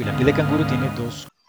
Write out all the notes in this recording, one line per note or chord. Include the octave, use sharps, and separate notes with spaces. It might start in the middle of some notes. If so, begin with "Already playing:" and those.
D2 G#2 C#3 B3 D#5 F5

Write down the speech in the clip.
Y la piel de canguro tiene dos